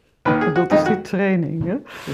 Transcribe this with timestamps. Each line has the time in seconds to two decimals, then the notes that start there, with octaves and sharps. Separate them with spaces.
0.25 D#2 D#3 B4
0.41 G#4
0.56 F#4
0.70 F2 D#3 D#4
0.86 F#4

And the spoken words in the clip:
dat is die training, hè?